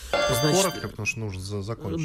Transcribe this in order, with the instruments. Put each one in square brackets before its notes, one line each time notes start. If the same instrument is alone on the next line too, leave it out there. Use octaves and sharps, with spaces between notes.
[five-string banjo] D4 [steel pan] C#5 [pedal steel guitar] F5 [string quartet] G6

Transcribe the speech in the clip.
Значит, коротко, потому что нужно закончить.